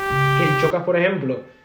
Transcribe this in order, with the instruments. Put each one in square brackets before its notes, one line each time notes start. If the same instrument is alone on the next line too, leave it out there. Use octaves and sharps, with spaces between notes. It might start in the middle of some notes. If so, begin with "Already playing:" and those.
Already playing: [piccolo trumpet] G4
[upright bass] C#3